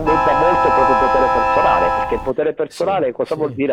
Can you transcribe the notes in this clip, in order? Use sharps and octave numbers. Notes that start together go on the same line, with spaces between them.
C4 E4 G#5 A5